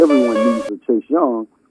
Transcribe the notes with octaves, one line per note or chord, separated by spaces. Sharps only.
D5
C#5